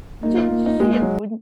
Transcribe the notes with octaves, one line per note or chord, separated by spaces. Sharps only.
A#3 D#4
F4
A#3
D#4
G#3 A#3
F#3